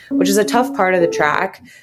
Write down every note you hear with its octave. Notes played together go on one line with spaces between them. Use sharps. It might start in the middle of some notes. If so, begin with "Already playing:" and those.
C#4
A4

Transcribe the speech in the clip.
which is a tough part of the track.